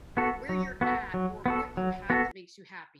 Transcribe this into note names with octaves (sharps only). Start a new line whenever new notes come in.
B3 F#4 A4
F#3
B3 F#4 A4
F#3
B3 F#4 A4
F#3
B3 F#4 A4